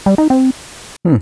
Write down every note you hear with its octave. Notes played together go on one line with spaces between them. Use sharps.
G3
D#4
C4